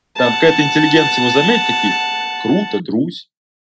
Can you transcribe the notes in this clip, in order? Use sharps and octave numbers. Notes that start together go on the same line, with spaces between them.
F#5 A5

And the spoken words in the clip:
там какая-то интеллигенция его заметит, такие, круто, друзь.